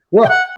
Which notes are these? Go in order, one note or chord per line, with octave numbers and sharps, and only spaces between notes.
G5
F#5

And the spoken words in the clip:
Well,